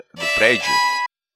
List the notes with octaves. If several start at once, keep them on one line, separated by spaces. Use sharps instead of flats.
D5 E5
G#5 B5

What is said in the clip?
do prédio.